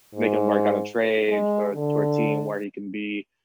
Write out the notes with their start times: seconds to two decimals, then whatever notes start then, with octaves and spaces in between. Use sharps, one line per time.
0.15 G#2
1.28 G#3
1.74 D3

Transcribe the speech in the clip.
they can work out a trade for to a team where he can be